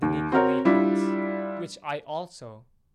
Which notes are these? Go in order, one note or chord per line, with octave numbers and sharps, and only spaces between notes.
D#2
C4 F#4 A#4 C#5
G3 D4 E4 F4